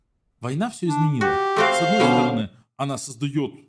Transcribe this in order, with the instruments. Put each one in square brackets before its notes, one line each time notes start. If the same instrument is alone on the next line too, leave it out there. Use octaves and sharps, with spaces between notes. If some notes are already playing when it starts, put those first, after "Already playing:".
[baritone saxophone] D4
[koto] F#4 [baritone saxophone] G4
[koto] A3 C4 F#4 [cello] C5 F5
[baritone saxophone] B2 [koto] D3 G3 C#4